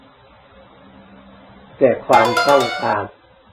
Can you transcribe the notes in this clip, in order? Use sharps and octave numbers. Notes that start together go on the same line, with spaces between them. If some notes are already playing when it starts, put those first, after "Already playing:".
F4
B4
F5
D5
F#5